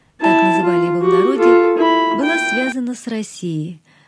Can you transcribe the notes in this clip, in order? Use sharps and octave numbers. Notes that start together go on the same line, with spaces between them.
E4 A5
F4
F#4 G4
F4 A4
E4 B5
G5